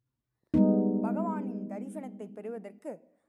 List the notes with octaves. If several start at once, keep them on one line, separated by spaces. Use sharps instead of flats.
G3 G#3 B3 D#4